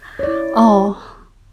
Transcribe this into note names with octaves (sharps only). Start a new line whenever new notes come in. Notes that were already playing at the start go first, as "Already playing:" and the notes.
E4 C#5 D5